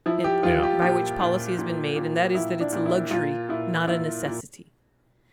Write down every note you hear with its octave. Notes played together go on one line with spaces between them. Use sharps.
F3 E4
G4
F3 F4
G4
A#2 G4
A#2
A#2
A#2
A#2 E4
D4
A#2
E4
A#2 F4
A#2 E4
A#2 E4
A#2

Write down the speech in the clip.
in, in- Yeah. by which policy has been made, and that is that it's a luxury, not a necessity.